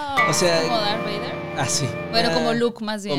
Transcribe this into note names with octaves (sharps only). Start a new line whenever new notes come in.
F2 D#3 F3 A#3 D5 D6 B6 C#7